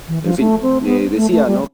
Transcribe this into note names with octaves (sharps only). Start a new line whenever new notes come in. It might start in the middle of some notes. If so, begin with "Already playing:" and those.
E3
F3
A3
C4
B3
A3
A3
G3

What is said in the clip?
En fin, eh, decía, ¿no?